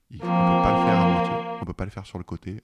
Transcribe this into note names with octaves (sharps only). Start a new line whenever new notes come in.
F3 A#3 C4